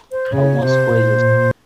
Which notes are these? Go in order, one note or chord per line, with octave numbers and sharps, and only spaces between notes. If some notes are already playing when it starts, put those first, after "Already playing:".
C5
C#3 C#5
C3 C5
A#2